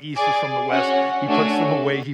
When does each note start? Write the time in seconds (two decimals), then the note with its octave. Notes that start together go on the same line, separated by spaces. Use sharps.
0.15 G#4 D5 G#5
0.70 C#4 F#4 C#5 F#5
1.27 A3 D4 F#4 C#5 G#5